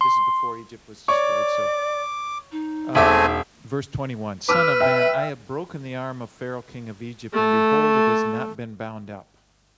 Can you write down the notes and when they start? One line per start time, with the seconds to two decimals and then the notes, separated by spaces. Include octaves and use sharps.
0.01 C6
1.08 C#5 D5 C#6 D6
2.51 D#4
2.95 E1 A3 C4 E5 G#5 D6
4.49 B4 D6 E6 F6
4.80 E5 G5
7.34 A3